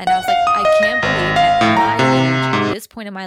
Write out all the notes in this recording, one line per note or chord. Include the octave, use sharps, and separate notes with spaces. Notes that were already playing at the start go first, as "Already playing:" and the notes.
F#5
F5
D#6
D#5
A#6
G#1
F5
A2
A#5
C3
G#2